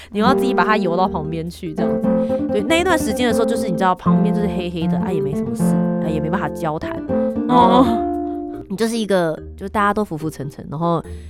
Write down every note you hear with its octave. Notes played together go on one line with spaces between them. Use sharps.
G3 A#3
A3 C4
A3 C4
C4
D4
C4
D4
C4
D4
C4
D4
C4
D4
A3 C4
F3 A3
F3
A3
G3
A3
A#3
F3 A3
E4
D4
A3 C4
A#3 D4
C4 E4
D4 F4